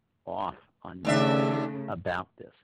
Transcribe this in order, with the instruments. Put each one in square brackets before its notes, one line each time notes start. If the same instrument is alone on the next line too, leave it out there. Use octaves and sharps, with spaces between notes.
[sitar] D#2 D4 E5 [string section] C#3 A3